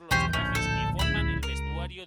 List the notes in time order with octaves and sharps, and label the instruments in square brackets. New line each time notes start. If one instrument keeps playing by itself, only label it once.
[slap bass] B1 E2 E3 [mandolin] C#4 G4 C5 [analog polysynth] G6
[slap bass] D1 A#1 D3 [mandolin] C#4
[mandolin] A4
[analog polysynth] C#2 [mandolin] E4 B5
[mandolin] A#4